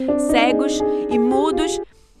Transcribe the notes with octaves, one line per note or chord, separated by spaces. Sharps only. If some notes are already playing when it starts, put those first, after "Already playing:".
Already playing: C4
D4
D#4
G#4
G#4
G#4
G4
F4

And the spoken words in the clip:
cegos e mudos.